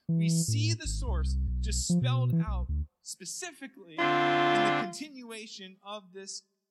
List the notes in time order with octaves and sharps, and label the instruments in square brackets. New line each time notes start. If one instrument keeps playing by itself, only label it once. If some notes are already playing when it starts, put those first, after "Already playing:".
[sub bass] E3
A2
G#1
C2
B1
F3
B2
E3
B1
D2
[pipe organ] D3 C4 D4 [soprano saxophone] F4